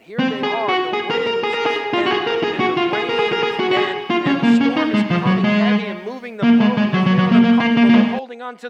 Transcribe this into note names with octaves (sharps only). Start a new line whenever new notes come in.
C4
G#4
F#4
G#4
A#4
A#4
G#4
A#4
G#4
F4
F#4
G#4
A#4
G#4
F#4
F4
G#4
A#4
G#4
A#4
G#4
F#4
F#4
G#4
F4
C#4
A#3
C#4
D#4
G#3
F3
F#3
G#3
A#3
G#3
G#3
F#3
F#3
F#3
A#3
A#3
A#3
A#3
A#3
G#3